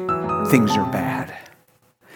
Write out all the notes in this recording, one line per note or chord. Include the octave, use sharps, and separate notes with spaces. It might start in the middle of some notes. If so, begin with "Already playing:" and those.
Already playing: F#3
E3 E6
F#2
D#6
G#3
C#3
C4 A5
C3
C4